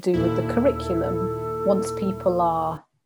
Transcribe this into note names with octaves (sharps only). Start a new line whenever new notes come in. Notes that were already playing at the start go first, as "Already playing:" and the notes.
D#2 A#2 E4 A4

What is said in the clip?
do with the curriculum once people are